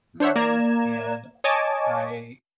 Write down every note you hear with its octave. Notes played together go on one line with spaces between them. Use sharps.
D4 C5 C#5 E5 F#5
A#3 D5 A#5 G#6 E7
C#5 D#5 G#5 A5 C#6 D6